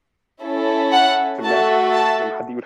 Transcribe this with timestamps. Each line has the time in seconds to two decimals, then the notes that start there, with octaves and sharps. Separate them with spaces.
0.42 C#4 E4 A4
0.92 F#5
1.43 A3 F#4 A4 A5
1.93 A5